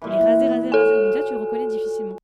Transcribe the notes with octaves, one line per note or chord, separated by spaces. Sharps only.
A#2 E3
F#4 A4 G#5